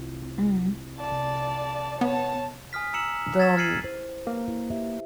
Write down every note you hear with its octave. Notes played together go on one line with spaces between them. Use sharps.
D5 A5
B3 C#5 A5
G#5 D#6 F6 B6
A#5 E6 C#7 E7 F#7
G#6 A6 B6 E7
F6 G#6 C7 C#7 D#7 F#7
A#3